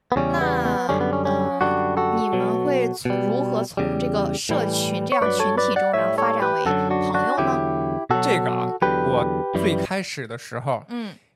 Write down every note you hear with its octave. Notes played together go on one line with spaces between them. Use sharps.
B3
E2 C#3 G3 C#4
B3
B3
F#2 D3 G3 C#4
B3
C#4
C#4
F#2 D3 G3 D4 F#4
F#4 A4
B2 F#3
B2 G3
E2 C#3 G3
A2 E3 G3
C#5
G2 F#3 B4 D5
A4 C#5
B4 D5
D5 F#5
A2 G3 C#5 E5
A4 C#5
G4 B4
F#2 D3 F#3 F#4 A4
D4 F#4
D4 F#4
E2 D3 F#3 E4 G4
B2 F#3 F#4 A4
E2 D3 F#3 G4 B4
F#2 E3 G3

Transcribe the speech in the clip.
那嗯、你们会从如何从这个社群这样群体中，然后发展为朋友呢？这个啊，我最开始的时候嗯